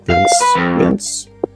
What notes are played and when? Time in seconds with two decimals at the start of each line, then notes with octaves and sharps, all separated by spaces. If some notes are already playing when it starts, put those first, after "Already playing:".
0.10 F5
0.42 B4
0.57 F2